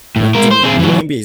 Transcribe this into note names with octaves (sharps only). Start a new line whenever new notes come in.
A2
G#3 A#4
C5
C4 G#4
E3 F#3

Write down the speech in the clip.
nad tym głębiej